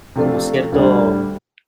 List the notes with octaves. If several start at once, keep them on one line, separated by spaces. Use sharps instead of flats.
C3 F3 A3 D4 F4
D2 D3 G3 D4